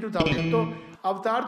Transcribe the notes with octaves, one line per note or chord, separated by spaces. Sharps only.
D#3
D3
B2
E3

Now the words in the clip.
two thousand तो अवतार